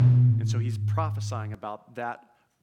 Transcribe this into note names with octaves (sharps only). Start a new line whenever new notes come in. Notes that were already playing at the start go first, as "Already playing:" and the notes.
Already playing: B2
A2
G#2